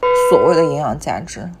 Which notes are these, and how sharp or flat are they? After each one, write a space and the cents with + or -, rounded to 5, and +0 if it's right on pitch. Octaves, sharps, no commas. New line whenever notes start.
B4 +0 B5 +35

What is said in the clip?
所谓的营养价值。